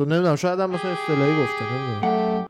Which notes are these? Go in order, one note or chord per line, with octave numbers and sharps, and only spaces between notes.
G4 G#4
F#2 A3 G4 F#5